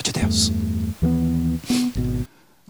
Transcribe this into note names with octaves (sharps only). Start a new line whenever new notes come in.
E2 G2 A3
D#2 E3 G#3 B3
B3
G#1 B2